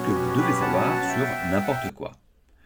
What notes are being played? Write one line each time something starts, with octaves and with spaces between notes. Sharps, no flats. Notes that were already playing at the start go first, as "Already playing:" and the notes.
Already playing: B2 F#3 C#4
G4
G4 B4
F#5 A5
E5 G5
G5
F#5
E5 G5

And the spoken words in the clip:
que vous devez savoir sur n'importe quoi.